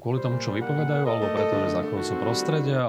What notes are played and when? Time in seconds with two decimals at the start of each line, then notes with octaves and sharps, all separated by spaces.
0.17 G3 C5
0.31 A#2
0.46 G3
0.61 A#3 F#5
0.76 A#2
0.92 A#3
1.06 A4 D#5
1.22 A3
1.37 A4
1.52 D3
1.67 A3
1.82 A3
1.97 D#3 F#4
2.12 C4
2.27 G3
2.43 D#3
2.58 D#3